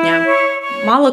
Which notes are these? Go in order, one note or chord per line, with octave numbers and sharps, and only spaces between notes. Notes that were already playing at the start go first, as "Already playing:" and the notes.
Already playing: E4
C#5
C#5